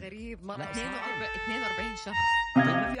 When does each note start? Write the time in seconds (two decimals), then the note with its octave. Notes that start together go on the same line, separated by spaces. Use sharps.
0.56 G3
1.02 A4
2.12 A#5
2.56 C3 D#5 F5 G#6